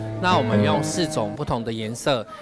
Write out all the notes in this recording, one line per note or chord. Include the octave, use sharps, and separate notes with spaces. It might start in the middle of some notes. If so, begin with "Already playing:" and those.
Already playing: A2
A2 A3
G#2 G#3
D#3
D#3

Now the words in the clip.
那我们用四种不同的颜色、